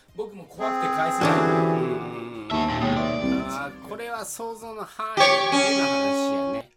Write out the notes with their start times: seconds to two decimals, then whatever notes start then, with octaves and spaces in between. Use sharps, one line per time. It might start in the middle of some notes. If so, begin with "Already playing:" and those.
0.60 C4 G#4
1.21 D3 E3 C#4 D4 F#4 G4 D6
2.51 D#2 B3 E5 A5 C#6
2.69 A#2
2.81 B2 G#3 C#5 G5 D#6
2.97 B4 D5 E5 C6
3.22 C2
5.17 G4 C#5
5.52 C#4